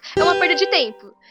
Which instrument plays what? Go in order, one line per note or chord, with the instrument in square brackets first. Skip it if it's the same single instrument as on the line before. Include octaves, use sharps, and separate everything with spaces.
[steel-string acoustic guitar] G4 B4